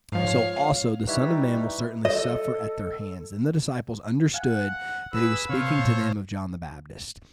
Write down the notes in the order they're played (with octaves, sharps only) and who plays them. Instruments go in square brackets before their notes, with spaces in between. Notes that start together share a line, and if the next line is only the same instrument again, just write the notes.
[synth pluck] G#2 F3 [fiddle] C#5 F5
[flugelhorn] G3 [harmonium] D#4 E4 [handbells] B4 E5 G#6 [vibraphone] C#6
[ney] A4 [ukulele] D#5
[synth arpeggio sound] F5 G#5 [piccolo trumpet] F#5
[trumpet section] G#4 B4 [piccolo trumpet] E6
[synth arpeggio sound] C3 [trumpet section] A4 C5 C#5 [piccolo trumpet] F5
[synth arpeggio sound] A#2